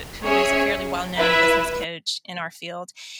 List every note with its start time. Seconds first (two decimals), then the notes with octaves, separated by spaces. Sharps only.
0.24 C#4 G#4 C#5 E5 G#5
1.17 E4 B4 E5